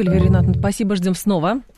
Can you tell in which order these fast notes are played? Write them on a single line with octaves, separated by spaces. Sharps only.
E3 E2 G#2 B2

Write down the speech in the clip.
Эльвира Ринатовна, спасибо, ждем снова.